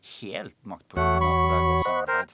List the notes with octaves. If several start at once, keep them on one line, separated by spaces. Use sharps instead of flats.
E2 A3 F#4 C#5 F#5
B5 C#6
C5 D#5 F#5
A#4 C5 G5